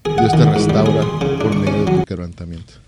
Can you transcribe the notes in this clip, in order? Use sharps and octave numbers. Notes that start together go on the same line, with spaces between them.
G#4
F#5
D#3
G#2
G3
G#4
C6
C#3
D4
C#6
C#4
F#3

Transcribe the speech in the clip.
Dios te restaura por medio de tu quebrantamiento.